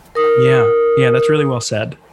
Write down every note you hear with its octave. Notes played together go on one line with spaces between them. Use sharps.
A#4 D#6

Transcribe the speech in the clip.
Yeah, yeah, that's really well said.